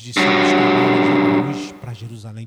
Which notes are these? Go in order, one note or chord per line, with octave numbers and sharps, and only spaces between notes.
G2 F#3